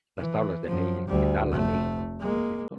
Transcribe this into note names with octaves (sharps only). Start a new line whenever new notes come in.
E3
F#2 F3
D2 G3
F1 A3
G#3 A#3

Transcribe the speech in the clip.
las tablas de ley, el que da la ley, ¿no es cierto?